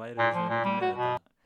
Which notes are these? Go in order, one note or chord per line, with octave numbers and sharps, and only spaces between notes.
A#2
F3
A#2
G3
F#4
B2